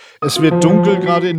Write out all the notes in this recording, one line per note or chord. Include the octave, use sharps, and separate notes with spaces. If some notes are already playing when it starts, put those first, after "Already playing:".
D#6
F4
F3
F3
F#3
B6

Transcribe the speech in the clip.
Es wird dunkel gerade in